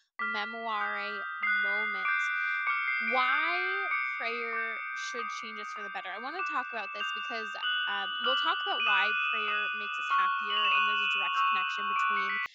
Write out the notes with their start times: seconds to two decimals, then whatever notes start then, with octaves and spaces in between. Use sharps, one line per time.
0.19 D6 F6 B6
0.81 D#6 G6
1.43 D#6 F#6 C7
2.05 D6 G6 D7
2.67 D6 F6 C#7
2.88 C7
3.08 D7
3.29 D#6 G6
3.91 D6 G6 C#7
4.53 D6 G6
5.15 D#6 G6
5.76 D#6 G6
6.39 D6 F#6 E7
7.00 D#6 G6 F7
7.63 D#6 F#6 F#7
8.24 D6 F6 F#7
8.80 D#7
8.87 D#6 F#6 E7
9.48 D#6 F#6 E7
10.10 C#6 F6
10.50 F#7
10.57 F7
10.65 E7
10.72 D#6 F#6 D#7
11.35 C#6 E6 G6
11.96 D6 F#6 D7
12.17 C#7
12.29 B6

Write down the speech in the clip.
Memorare Moment why prayer should change us for the better. I want to talk about this because um, we'll talk about why prayer makes us happier, and there's a direct connection between